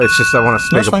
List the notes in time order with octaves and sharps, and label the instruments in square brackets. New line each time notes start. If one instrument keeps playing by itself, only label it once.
[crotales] C#6 F#6 D#7 E7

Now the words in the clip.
It's just I want to make it's a fine.